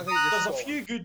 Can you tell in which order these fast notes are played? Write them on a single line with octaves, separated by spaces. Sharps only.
D#6 A#5 F#6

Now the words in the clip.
Um, think you're. There's a few on. good